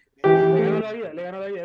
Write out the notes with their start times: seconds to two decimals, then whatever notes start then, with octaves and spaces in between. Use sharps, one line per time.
0.24 E3 G4
0.42 E3
0.58 A3